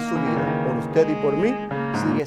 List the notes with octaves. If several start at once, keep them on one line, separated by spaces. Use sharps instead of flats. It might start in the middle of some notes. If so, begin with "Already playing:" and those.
Already playing: D#3 A#3
E3
D#3
C#3
D#3
G#3
C#3 A#3
G#2
A#2